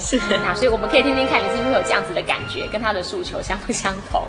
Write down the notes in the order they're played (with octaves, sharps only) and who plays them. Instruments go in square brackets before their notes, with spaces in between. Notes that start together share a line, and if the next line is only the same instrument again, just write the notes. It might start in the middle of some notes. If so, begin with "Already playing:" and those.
[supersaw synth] G#3 [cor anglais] F4
[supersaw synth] A#4 C5 G5 [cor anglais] E5
[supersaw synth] F6